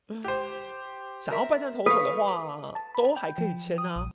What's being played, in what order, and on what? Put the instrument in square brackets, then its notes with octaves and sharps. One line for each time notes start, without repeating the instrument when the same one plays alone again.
[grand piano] G4 C5
[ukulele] A#4 E5
[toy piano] A4 [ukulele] B4 [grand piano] F5 C#6 B6
[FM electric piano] A5
B5
G5
F3
D#6
A#1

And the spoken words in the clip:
想要败战投手的话，都还可以签啊。